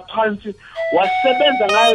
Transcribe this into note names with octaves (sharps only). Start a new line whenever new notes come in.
E5
F#5
D#5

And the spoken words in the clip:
phansi wasebenza ngayo